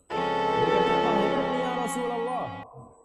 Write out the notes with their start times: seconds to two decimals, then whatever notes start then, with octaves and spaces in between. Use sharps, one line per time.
0.11 C#2 F3 C4 C#4 A4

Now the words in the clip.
Dia kata, "Tahhirni ya Rasulullah."